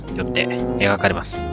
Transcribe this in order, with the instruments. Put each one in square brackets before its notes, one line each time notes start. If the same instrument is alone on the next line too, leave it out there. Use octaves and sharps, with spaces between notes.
[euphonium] B2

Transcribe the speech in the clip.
よって描かれます。